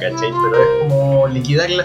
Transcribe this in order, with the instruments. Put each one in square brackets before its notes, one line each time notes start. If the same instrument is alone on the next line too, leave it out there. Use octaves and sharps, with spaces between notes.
[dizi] E4
F4
[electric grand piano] A#4 [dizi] C5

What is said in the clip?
¿cachai? Pero es como liquidarla